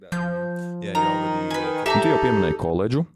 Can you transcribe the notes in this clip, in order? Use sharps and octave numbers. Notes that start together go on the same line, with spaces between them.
F3 G6
D#3 A#5
B4 G#5
D#4 G4 A4 E5 A5 A#5